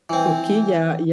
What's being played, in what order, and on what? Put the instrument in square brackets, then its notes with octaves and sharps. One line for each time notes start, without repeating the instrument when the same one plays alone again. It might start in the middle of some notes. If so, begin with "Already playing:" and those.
[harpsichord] E3 C4